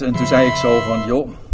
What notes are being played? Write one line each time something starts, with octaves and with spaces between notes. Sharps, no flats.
F2 C#3 F3 E5 B5 C6 E6